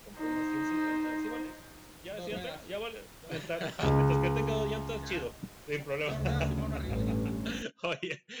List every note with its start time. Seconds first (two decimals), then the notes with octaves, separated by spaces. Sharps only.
0.16 D#4 C5
3.83 C#2
6.07 D2 C#3
6.84 A1 G2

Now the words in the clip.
compré una 150, ¿sí vale? Ya, Dos sí ya vale. Mientras, mientras que tenga dos llantas, Ya. chido, sin problema. ruedas, Simón arriba ya. Oye,